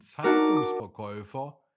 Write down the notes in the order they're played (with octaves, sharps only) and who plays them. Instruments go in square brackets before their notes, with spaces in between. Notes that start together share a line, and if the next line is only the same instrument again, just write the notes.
[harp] D4 F#4 A#4 [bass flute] D#4 [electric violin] D6